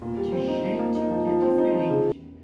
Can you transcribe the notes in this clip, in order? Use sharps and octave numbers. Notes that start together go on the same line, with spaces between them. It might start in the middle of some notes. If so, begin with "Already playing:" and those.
A#2
G3
C4
D#4
F3
A#3
D#4
F3
F3
C4
D#4
F3
C#3